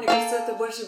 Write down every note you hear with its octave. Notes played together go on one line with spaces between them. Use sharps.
A#3 A4 F5